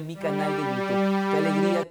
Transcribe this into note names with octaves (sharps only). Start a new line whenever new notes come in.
G3
G3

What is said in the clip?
mi canal de YouTube. Qué alegría